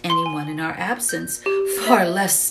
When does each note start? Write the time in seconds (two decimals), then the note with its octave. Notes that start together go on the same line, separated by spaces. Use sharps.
0.10 C6
0.26 G#5
1.09 G6
1.46 G4
1.87 E5